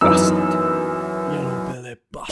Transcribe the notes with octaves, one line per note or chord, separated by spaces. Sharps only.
F#2 E3 B3 D#4 E6